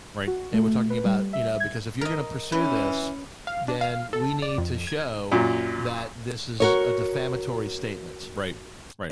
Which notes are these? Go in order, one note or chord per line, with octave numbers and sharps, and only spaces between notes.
F#4
A3
B4
G3
E5
G#6
A#4 D#5
E3 C#4 B4
F5
D4
F5
A4
D5
F2
G#6
F#2 A#2
F#4 A#4 C#5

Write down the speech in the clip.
Right, And we're talking about, you know, because if you're going to pursue this, then we need to show that this is a defamatory statement. right, right.